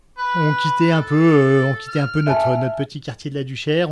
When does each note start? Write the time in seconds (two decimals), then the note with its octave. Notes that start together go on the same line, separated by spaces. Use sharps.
0.18 B4
0.92 A4
1.88 F6
2.27 E5 G#5 A5